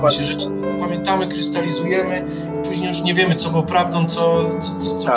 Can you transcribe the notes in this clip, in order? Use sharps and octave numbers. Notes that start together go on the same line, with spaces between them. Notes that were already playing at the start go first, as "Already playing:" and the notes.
Already playing: D2 G3 B4
D2
G3
D2 C5
D3
D2
D3
C3 B4
A3
D2
E3
D2 A4
D2
E3
A3
F#2
F#2
E3
A3
F#2 A4
F#2
F#2 A4